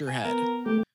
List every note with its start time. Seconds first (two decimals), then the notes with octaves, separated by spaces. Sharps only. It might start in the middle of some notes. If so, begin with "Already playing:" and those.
0.07 G#5
0.24 B3 A#4
0.66 A3 G4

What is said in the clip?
your head.